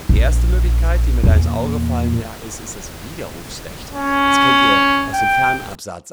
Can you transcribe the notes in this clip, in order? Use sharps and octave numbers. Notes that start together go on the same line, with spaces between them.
A#1
E2 A#2
C#4
G5